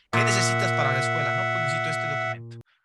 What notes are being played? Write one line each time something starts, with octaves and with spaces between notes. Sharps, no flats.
A#2 E5 F#5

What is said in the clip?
¿Qué necesitas para la escuela? No, pues necesito este documento.